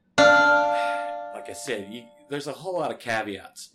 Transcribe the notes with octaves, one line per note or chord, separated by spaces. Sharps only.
D4 F5 F6